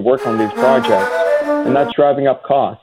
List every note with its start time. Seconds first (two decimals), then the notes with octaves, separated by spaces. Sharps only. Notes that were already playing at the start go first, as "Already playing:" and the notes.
0.19 G#4
0.37 G#5
0.55 A#3
0.82 A5
0.98 B4
1.11 E5
1.25 D5
1.43 D4
1.64 A#3
1.77 A#3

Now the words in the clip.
work on these projects, and that's driving up costs.